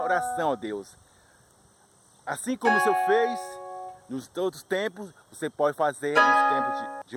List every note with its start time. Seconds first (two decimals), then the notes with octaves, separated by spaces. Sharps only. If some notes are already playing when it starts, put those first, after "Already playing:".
Already playing: B3
2.65 F#4 C#5 G#5
6.15 C#4 B4 D#5 G#5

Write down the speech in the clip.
oração, ó Deus. Assim como o Senhor fez nos outros tempos, você pode fazer nos tempos de, de